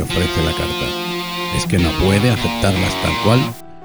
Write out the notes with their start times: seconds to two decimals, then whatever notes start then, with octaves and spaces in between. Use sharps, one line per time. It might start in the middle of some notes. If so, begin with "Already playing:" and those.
0.10 F3
1.78 D#3
2.00 C#3
2.20 B2
2.36 B2
2.41 A#2
2.62 F#2
2.76 G#2
2.89 F#2
3.05 A#2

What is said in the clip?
ofrece la carta. Es que no puede aceptarlas tal cual.